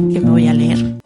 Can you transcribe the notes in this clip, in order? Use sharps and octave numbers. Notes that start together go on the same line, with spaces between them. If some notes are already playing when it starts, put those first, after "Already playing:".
Already playing: F3
A#2